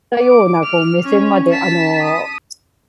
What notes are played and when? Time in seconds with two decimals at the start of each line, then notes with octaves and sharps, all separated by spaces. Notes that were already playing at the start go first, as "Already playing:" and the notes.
0.16 D6
0.64 F6
1.04 C#4
1.52 A5 B6
2.03 D#6